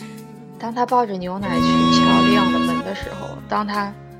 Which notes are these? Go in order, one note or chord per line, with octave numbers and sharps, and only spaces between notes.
E2 C#5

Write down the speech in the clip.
当她抱着牛奶去敲利昂的门的时候，当她